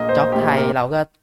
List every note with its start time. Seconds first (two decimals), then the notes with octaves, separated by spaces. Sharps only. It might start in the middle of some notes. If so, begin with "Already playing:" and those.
Already playing: A#1 A#2 A#3 D#5
0.09 C5
0.32 A#1 A#2 A#3 G4
0.57 A#4